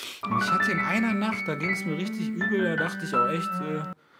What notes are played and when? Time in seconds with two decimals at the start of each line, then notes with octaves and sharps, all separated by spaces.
0.23 G3 D6
0.31 C#6
0.35 D6
0.41 F#6
0.47 E6
0.60 G3 A6
0.71 C#7
0.77 B6
0.96 G3 C#7
1.08 D7
1.32 C#7
1.63 C#7
1.68 G3 B6
2.05 A3
2.41 A3 A6
2.59 G6
2.78 G3 F#6
3.14 E6
3.50 F#3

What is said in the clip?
und ich hatte in einer Nacht, da ging es mir richtig übel, da dachte ich auch echt, äh,